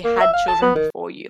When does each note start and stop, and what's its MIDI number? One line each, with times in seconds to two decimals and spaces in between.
0.04 0.18 58
0.21 0.31 76
0.34 0.44 77
0.48 0.59 81
0.62 0.72 59
0.75 0.88 51